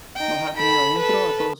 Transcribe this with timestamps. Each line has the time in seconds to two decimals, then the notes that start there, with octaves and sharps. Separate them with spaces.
0.16 D#4 G5
0.56 A4 B5
0.98 A4 B4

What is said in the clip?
nos ha tenido adentro, a todos